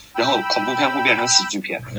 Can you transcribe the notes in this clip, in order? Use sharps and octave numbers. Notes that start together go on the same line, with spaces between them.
G5 B5 E6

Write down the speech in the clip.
然后恐怖片会变成喜剧片。